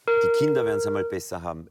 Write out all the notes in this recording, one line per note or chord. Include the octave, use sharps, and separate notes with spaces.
A#4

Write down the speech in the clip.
Die Kinder werden es einmal besser haben.